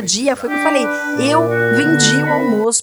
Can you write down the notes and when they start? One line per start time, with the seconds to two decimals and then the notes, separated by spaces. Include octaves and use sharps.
0.48 D4 G4
0.83 B4
1.16 A#2 D5
1.50 F#4
1.82 D3 B3
2.26 A#3 C4 B5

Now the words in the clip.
dia foi o que eu falei. Eu vendi o almoço